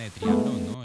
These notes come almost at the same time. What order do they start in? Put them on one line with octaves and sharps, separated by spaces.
A4 A3 G#3 B3